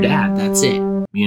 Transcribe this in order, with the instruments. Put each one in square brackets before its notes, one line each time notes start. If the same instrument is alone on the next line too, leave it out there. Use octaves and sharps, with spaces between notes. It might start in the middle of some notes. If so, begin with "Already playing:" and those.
Already playing: [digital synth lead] G3